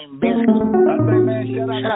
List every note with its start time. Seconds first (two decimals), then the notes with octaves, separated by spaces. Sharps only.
0.23 A#3 C4
0.36 A#3
0.48 A3 G4
0.60 A3
0.73 A3 F#4
0.86 D#4
0.99 A#2 D#4
1.12 F#4
1.24 C4
1.50 G4